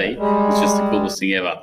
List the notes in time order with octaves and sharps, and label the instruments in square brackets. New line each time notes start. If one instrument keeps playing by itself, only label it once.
[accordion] G3 G#3